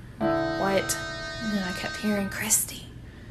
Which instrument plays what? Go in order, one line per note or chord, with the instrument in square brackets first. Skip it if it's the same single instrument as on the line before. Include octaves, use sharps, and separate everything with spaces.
[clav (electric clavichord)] D3 [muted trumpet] D#4 [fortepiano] E4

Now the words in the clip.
I'm like, what? And I kept hearing, Christy.